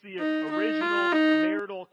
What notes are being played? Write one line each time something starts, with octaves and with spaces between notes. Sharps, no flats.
D#4
D#4
F4
D#4